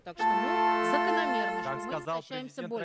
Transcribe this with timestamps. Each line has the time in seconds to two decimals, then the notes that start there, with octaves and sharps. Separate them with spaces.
0.20 A3 F4 A4 A5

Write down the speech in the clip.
Так что, ну, закономерно, как что мы сказал истощаемся больше.